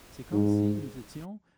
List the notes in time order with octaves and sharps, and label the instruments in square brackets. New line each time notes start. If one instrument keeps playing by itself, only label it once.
[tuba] G#2